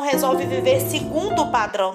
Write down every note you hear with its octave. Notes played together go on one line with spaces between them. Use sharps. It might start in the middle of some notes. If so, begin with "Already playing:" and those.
F#3 D#4
F4
A2
F#4
A2
A1
A2 F5